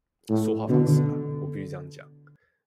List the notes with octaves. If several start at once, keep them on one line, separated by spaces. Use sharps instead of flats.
A2
B2 D3